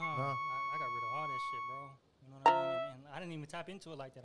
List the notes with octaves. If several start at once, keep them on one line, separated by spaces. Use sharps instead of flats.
C#6
F3 E5 A#5